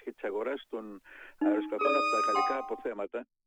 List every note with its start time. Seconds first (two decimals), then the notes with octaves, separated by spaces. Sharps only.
1.41 D#4
1.81 G#4 D5 D#6
2.35 F#5 G5 C6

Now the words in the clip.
και της αγοράς των αεροσκαφών από τα γαλλικά αποθέματα